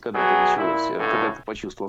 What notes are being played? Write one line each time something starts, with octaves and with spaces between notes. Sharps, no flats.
B2 F#3 G#4
A#2 E4
C#2 A2 D3 E3